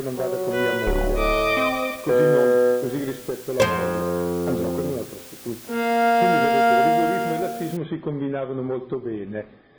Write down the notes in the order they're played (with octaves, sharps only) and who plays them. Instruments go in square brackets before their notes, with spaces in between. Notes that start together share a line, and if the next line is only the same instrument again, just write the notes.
[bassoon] F#3
[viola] B4
[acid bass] D1 [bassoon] F#3
[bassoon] A2 [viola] D#5 D6
[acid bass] C4
[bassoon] B2
[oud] F2 C5
[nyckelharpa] A#3 F5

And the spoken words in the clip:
non vada con mia moglie, così, non, così rispetto la moglie, andrò con una prostituta. Quindi vedete, il rigorismo e l'assismo si combinavano molto bene.